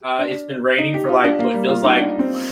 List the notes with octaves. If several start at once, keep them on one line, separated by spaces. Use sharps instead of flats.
D4
D#4
G4
F4
D4
A#3
G3
F4
D#4
D4
C4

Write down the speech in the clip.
Uh, it's been raining for like what feels like